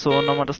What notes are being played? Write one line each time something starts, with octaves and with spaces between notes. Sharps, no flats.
A#4